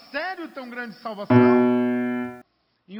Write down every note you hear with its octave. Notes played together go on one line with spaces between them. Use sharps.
B2